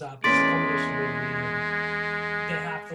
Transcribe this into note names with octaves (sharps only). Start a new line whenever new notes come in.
E2 G#3 A#3 C#4 D5 C6 B6